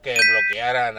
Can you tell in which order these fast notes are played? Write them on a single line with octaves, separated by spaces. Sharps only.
D#7 G6 B6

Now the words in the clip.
que bloquearan